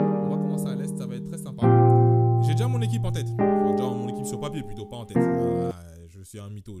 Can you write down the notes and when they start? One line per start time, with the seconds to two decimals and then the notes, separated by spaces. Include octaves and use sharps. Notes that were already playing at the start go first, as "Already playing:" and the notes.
Already playing: D#3 G3 A#3 D4 G#4
1.62 A#2 F3 C4 G4
3.39 G#3 D4 G4
5.15 C3 F3 A#3